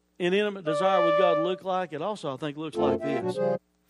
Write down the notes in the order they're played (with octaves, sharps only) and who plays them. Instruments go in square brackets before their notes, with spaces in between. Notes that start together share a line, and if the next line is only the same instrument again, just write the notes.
[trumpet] D5
[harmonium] F#2 A3 C4 F4 A4
A#3 F4 E5 G5
B2 F#3 D4 F#4
C#3 F3 G3 G#4 C5